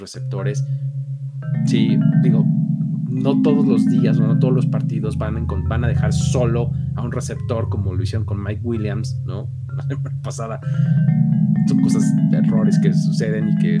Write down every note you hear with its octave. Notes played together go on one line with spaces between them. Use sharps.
C3
C#3
C3 D#3
F#3 A3
G#3 C4
F#3 A3
D#3 F#3
C#3 E3
D#3 F#3
F#3 A3
G#3 C4
G#3 C4
F#3 A3
G#3 C4
F#3 A3
D#3 F#3
C3 D#3
D#3
E3
C3 D#3
E2
E2
F#2
C3
C3 D#3
D#3 F#3
C3
G#2
F#2
A2
C3
C#3
C3 D#3
C#3 E3
D#3 F#3
D#3 F#3
F#3 A3
E3 G#3
F#3 A3
G#3 C4
F#3 A3
F#3 A3
D#3 F#3
E3 G#3
F#3 A3
G#3
F#3
E3
D#3 F#3
E3 G#3
E3 G#3